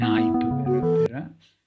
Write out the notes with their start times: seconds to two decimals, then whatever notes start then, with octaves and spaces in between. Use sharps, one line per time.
0.02 B3 E4
0.18 B3
0.34 B3
0.51 C#3
0.66 B3 F#4
0.82 E3 A4